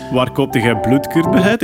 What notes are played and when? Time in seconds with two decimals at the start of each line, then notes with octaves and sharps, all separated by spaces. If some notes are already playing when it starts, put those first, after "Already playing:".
Already playing: C2 C3 G3 E5 A5
0.50 G5
0.63 A5
0.74 D5 G5
1.15 C6
1.24 E2 C3 G3 E5 A5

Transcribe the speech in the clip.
Waar koopte jij bloedkurtbeheid?